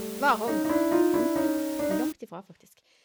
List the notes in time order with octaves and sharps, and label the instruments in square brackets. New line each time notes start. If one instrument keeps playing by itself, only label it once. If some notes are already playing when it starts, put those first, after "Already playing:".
Already playing: [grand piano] G3 A3
C#4 D#4
D#4
D4 E4
D#4 F4
D4 E4
C#4 D#4
D4
D#4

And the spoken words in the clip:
Warholm. Var langt ifra, faktisk.